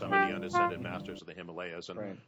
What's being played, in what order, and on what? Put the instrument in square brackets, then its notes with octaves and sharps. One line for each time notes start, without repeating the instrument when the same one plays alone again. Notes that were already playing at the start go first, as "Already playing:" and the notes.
Already playing: [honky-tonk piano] G2 F3 D4
[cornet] G4
F4